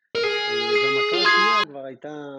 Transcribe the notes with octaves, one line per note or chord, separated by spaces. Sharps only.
A#4
G#4 G#5 F6 C7 D#7
D#6 C7 D#7
F4
G#4 C6 G#6 C7